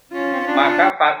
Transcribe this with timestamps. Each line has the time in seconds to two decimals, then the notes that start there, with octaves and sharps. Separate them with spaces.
0.11 C#4 F4
0.33 C4
0.39 C#4
0.47 D4